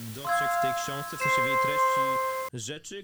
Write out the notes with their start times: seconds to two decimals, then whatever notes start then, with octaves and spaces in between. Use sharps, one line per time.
0.25 F5 C6 E6 G#6
1.20 C5 C6 C7 E7